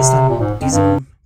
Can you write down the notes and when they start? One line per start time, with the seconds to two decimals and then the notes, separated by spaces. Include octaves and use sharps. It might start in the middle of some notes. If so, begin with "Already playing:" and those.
Already playing: C3
0.29 A#2
0.41 G#2
0.61 F2
0.72 G2